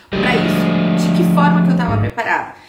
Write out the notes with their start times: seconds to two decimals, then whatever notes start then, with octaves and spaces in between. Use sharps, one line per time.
0.13 D2 F3 G3 G#3
1.88 D2 G#2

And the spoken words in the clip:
para isso. De que forma que eu estava preparada?